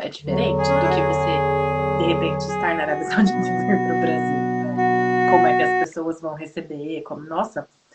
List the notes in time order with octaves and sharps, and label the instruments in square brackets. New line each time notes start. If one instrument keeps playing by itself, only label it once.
[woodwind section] E2 D3 F#3
[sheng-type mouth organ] G#4
C#4
D4
E4
F#4
G#4
G#4
F#4
[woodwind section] B2 F#3 B3 D4 [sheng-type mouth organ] F#4
[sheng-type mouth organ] F#4